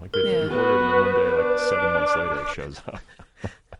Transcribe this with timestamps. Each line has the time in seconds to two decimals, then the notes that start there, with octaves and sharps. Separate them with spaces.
0.14 A#4
0.51 B3 F#4 B4
1.34 D4 D6